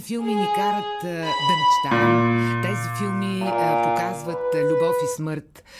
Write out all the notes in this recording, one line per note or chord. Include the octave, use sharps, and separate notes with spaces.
G#4
B5
A#2
A#2
B4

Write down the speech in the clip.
филми ни карат а, да мечтаем. Тези филми а, показват а, любов и смърт,